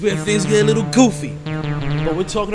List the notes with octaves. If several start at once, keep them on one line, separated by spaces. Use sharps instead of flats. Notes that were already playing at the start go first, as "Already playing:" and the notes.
D#3
D#3
D3
D3
D#3
D3
C#3
D3
D#3